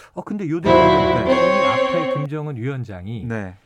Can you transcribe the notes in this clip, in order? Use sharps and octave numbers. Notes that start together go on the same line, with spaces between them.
D#2 A#2 F#3 E4 C5
C4 C#5